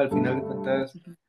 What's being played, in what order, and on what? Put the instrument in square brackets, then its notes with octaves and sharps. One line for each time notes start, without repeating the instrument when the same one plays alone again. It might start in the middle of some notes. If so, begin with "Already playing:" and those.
[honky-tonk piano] G2 D3 A3 A4